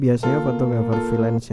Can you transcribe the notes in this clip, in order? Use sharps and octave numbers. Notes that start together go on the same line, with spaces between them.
A#3 F4 A4
A#3 F4 A4